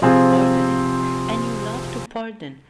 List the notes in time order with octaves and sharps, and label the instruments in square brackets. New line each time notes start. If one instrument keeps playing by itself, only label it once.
[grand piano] C3 F3 C4 F4 G#4